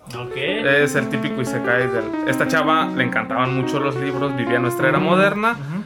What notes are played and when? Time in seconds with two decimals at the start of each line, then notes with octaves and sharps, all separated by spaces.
0.14 F#4
0.31 A4
0.48 D4
0.64 A4
0.80 C4
0.97 A3
1.14 A3
1.30 A3
1.47 C#4
1.64 G4
1.81 G4
1.96 E4
2.13 D#4
2.30 C4
2.46 C4
2.64 D#4
2.81 F#3
2.97 C4
3.13 C4
3.30 C4
3.46 F#4
3.63 D#4
3.80 A4
3.96 F#4
4.14 C#4
4.29 C#4
4.47 F4
4.62 F4
4.80 D#3
4.96 F#3
5.13 D#3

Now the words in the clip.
Ok. Es el típico Isekai del... Esta chava le encantaban mucho los libros, vivía en nuestra era moderna.